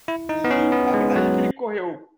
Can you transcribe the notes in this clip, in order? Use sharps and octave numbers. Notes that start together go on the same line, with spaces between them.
E4
D#4
B3
C#4
B3
G#3
F#3